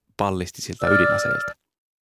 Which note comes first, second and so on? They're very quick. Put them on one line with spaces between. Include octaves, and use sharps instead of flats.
E6 D5 F6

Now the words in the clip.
ballistisilta ydinaseilta.